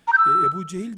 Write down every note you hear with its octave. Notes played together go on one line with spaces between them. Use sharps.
A#5
G6
E6